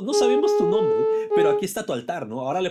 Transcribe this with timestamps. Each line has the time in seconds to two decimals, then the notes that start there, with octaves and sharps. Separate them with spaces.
0.13 G#4
0.42 G#4
0.72 A4
1.31 G#4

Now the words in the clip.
no sabemos tu nombre, pero aquí está tu altar, ¿no? Ahora le